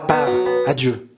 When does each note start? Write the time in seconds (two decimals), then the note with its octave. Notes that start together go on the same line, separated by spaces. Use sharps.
0.09 B3
0.27 F#3
0.46 B3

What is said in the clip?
part. Adieu,